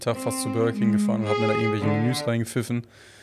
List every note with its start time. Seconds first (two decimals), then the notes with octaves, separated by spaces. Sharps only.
0.12 C4
0.74 G#3
1.25 G#4
1.81 D3